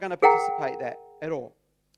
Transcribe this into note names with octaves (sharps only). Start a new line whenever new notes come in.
G#4 A#4 F#5 G5 A#5